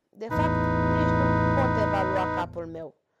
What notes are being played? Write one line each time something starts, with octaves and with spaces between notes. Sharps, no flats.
A1 E2 D#4 B4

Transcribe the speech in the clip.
De fapt, nici nu pot evalua capul meu.